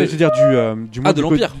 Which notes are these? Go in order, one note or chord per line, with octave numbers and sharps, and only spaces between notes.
D#5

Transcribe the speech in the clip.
mais je veux dire du euh, du, Ah, de du, l'Empire.